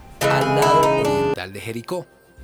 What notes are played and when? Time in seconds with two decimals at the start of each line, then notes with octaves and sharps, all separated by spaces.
0.21 C#3 E3 G#3 A4
0.41 G#4
0.62 E4
0.83 D#4
1.05 D4